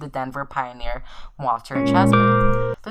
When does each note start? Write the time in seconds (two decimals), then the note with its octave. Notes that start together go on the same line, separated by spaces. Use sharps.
1.75 A#2 G#3 C#4
2.13 A#4 C5 D6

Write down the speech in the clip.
the Denver pioneer Walter Cheesman. The